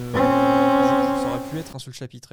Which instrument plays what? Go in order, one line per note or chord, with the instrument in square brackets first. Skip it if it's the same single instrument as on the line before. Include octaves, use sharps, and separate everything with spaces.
[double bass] C4 C#4